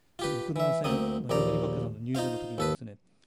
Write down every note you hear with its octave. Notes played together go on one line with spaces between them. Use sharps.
F4 G4 B4
E3 E5
D2 A#3 C4 D#6
A#1 D#2 D5 A#5
D#4 F4 C5 F5
D#2 A4 B4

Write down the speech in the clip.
その翌7戦の与那国爆弾の入場の時にですね